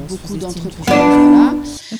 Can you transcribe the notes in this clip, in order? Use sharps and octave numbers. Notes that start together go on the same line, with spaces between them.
B3 D4